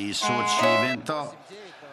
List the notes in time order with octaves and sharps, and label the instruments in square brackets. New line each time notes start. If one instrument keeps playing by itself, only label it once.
[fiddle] G#3 [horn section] F#5 C6
[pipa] C#4 D#4 [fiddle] E5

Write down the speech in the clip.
i Sotsji i vinter.